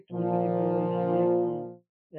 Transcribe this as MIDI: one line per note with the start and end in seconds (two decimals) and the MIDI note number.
0.13 1.74 46
0.13 1.74 53